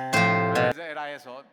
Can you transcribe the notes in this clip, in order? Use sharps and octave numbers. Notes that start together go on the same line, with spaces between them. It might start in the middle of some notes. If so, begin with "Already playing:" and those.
Already playing: C3
A2 F3 C5
B2